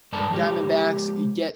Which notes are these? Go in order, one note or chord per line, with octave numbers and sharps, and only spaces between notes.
G2 G#3 A4 B4 D5 A5
F3 G#3 G4